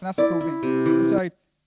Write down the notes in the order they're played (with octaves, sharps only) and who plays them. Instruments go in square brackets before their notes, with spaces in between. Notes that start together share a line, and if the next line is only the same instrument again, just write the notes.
[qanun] E4 [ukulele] D5
[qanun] E4
C3
E3